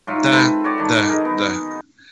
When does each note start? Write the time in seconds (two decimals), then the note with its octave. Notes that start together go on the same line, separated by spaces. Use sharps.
0.07 G#2 F#3 F4 E5
0.32 C4 A4 B4
0.64 F#4 C#5 D5
0.78 D#3 D4
1.08 D#4 G#4 A#4
1.25 B3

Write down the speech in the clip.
Да, да, да.